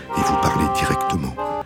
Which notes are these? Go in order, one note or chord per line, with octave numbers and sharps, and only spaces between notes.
C4 G4 A#4
G#4
A#4
D4 G#4 C5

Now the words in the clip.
et vous parler directement,